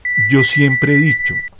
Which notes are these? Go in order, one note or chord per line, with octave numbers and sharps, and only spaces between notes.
B6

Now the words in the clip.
yo siempre he dicho,